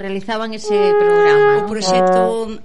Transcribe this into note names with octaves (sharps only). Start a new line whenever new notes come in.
G#4
F#3